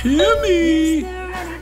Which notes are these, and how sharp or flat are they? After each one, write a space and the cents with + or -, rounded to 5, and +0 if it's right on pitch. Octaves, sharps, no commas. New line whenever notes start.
D5 -15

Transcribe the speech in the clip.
Timmy!